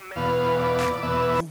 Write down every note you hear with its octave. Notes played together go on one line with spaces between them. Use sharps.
E2 B2 B3 F5
D5
D5
E2 B2 B3 E5